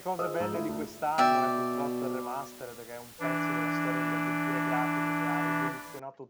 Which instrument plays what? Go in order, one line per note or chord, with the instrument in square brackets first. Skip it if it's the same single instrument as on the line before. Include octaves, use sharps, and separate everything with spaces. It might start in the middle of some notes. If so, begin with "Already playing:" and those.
[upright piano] F4 G#4 C5 D#5 D#6 E6
G#2 E6
A3 E4 F4
D2
[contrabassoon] B2 [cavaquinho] D5 E5 G5
[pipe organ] E3 D4